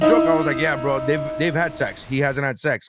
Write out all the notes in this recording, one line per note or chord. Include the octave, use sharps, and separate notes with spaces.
D#4 E4